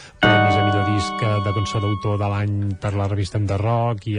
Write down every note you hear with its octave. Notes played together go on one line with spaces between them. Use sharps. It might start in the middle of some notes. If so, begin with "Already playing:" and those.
G3 D#4 A4 F#5 C#6